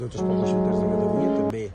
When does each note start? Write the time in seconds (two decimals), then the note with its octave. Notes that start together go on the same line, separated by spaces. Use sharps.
0.18 F#3 G#3
0.43 F#3
0.66 A3
0.91 A3
1.16 C#4